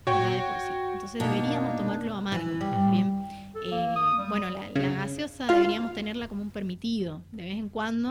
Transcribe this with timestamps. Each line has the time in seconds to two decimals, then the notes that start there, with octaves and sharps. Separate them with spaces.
0.07 F#4 C#5 G5
1.20 B2 A#3 D4 D#4
2.32 E3
2.61 G3
3.55 A4
3.72 A#3
3.96 D#6
4.19 G3
4.76 C#3
5.49 F4 F5